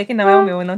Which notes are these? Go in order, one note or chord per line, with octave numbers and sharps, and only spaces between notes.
G4